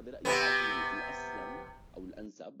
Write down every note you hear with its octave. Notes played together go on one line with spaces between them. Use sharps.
C3 B3